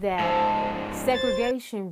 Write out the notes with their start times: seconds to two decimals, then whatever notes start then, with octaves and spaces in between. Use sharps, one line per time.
0.19 G#2 F3 A4 C5
1.10 C5 C#5 A6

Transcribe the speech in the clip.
that segregation